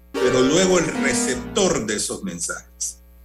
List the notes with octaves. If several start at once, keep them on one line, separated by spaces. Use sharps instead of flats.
C#4 G4 A4 A#4 D5
G#3 A#3 B3
A#1